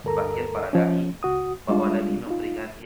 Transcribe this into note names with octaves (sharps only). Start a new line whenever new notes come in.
D2 G2 A4 A#4 A#5
F3 C#4
C#2 F#4 D#6
G3 G#3 D4 F4
D#4 F4